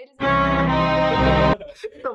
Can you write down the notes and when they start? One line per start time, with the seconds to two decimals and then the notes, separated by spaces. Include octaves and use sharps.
0.21 C2 C3 E3 C#4
0.68 C4 D#4
1.16 C2 C3 D#3